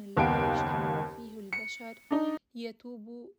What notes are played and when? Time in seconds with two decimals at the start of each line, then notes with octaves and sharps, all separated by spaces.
0.17 F#1 D#2 B3 F5 G5 D7
1.53 C#7
2.11 D4 D#4